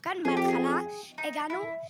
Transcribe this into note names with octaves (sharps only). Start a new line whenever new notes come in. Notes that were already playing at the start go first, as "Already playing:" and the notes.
F2 G#4
G4
G#4
D#4
E4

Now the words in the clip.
כאן בהתחלה הגענו,